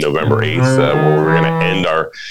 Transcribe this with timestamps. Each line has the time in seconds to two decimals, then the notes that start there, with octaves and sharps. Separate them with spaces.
0.20 A2
0.55 C3
0.91 D#3
1.27 E3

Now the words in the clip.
November 8th, uh, where we're going to end our